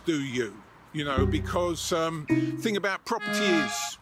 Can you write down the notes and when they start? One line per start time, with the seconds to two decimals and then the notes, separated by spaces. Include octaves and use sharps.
1.17 B1 F#2 G3 F#4 G4 A#6
2.28 C3 D#4 E4 A#6 C#7 D#7
3.20 G#3 G#4 F5 G#5 D6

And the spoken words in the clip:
do you? You know, because um, thing about property is,